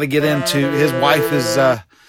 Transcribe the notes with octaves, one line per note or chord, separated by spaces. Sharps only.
F3 D5
E5
E5
D5
E3 C5
A4
B4
C5
B4
A4
B4
C5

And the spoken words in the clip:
to get into his wife is uh